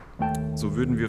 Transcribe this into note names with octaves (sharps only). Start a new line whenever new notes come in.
D#2 A3 G5 A5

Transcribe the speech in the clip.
so würden wir